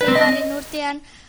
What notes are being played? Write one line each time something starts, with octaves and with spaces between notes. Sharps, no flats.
B4
C4
D#5